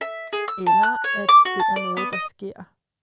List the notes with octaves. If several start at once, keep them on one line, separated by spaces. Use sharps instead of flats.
E5
G#4
E6
A5
F#6
C#5
D6
F#4
A5
D5
B3
D#5